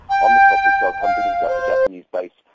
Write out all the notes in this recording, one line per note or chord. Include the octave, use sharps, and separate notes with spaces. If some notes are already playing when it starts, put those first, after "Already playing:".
G5
F5
C5